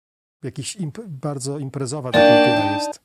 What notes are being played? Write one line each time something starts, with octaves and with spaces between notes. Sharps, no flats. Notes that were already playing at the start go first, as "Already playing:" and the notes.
A#3 D4 D#4 F#4 D5 G5 A5
D#4